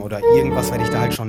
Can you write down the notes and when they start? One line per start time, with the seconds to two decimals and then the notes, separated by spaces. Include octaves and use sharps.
0.22 D2 D3 F#3 A#4
0.51 A4
0.79 A4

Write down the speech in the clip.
oder irgendwas werde ich da halt schon